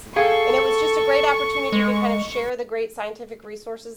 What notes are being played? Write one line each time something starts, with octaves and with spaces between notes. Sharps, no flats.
G#4 A4 F5 G5 C#6
G#3